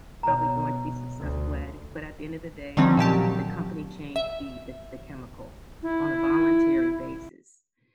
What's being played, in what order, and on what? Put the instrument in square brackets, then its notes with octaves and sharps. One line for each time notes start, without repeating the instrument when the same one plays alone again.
[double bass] B2 [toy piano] C#5 A#5
[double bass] D2
[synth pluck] D3 D#3 F3 G3 C4 C#4
A#2 F#3 G4 A5
E5
[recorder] E4